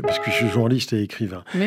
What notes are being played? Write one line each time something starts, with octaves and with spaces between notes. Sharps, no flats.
G#4 E5